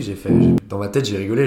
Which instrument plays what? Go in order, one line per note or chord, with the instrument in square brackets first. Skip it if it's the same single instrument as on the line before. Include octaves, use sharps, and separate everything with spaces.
[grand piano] F2 C3 F3 A3 A4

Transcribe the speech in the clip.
J'ai fait, j'ai- dans ma tête, j'ai rigolé.